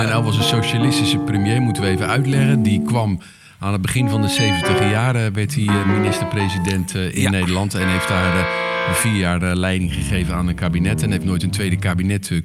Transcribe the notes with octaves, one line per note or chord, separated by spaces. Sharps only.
D3
A#2
D4
G5
F#4
A3
C#4
A6 D7 F#7
C3 G3 F#4
G2
F#3
E4
A5
F3 A#3 E4 C5 C#5 C#6
C#2
D#2
G2